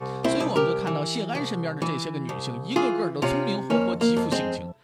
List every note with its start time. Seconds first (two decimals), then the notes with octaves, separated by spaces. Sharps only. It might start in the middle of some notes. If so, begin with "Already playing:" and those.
Already playing: C2
0.24 C4 E4
0.40 C2
0.56 G4 A#4
0.87 E3
1.35 C2
1.82 E3
2.29 C2
2.76 E3 F4 G#4
3.22 C3 C#4 F4
3.70 F2 A#3 C#4
4.01 A#3
4.16 F2
4.32 G#3 C4